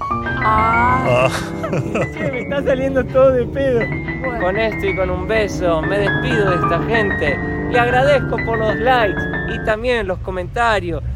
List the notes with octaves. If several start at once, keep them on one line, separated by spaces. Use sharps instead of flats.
C#6
A#2 D6
C2 G6
C2 B6
F3 C7
A#2 C#7
C2 C7
E3 C7
E3
G2
G2
E3
E3
D3 B6
F#2 C7
F#2 C#7
F3
D3
F#2
C3
D2
D2
D#3
C3
D2
B6
E3 C7
E3 B6
G#2 B6
G#2 A#6
E3 B6
E3 C7
D#3 C#7
D#3
F#2
F#2 B6
D#3
D#3
C#3 A6
D2
G#6
D2
E3 G6
C#3 D#6
D2 D6
D3
G2 A#6
G2 A#6
F3 B6
D3
G2
C3 G6
D2 G6
D2 F6
E3
C3 B6
D2 A#6
D3 A6
F#2
F#2 G#6
F3 G#6
D3 A6
G6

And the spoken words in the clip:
Ah. Che, me está saliendo todo de pedo. Bueno. Con esto y con un beso me despido de esta gente. Le agradezco por los likes y también los comentarios.